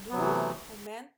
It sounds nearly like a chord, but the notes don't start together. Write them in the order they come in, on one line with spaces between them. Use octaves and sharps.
B3 F#3 C3 E3 A3